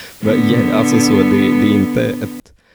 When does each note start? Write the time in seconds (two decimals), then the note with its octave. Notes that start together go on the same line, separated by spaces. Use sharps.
0.21 D3 B3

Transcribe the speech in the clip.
Mm. Alltså så, det, det, är inte ett...